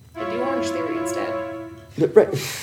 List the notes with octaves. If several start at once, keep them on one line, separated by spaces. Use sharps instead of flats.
E4 F4 C#5